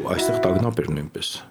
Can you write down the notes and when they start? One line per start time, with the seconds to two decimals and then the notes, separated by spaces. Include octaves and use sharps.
0.17 E4 F#4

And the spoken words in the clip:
այստեղ տագնապ էր նույնպես։